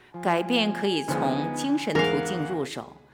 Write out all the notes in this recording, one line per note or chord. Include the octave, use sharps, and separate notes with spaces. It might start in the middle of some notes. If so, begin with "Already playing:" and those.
F3 G#5
D2 F3 G#3 B3 D#4
E2 G#2 G#3 A#4 F5 F#5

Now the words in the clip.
改变可以从精神途径入手，